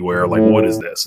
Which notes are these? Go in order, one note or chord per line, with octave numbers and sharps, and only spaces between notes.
A2
D3
A2